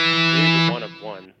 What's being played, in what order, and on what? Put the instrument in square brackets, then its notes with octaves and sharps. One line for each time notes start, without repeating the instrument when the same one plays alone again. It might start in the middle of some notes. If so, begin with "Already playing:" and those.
Already playing: [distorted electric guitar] E3